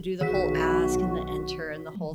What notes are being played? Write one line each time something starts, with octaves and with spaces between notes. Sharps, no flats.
B1 D#3 F#4 C#5 B6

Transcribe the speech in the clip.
do the whole ask and the enter and the whole